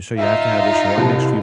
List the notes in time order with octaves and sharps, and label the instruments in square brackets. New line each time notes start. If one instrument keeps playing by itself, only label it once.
[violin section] D#4 F4 [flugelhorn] E5
[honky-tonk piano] C2 F3 A5 [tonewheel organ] C3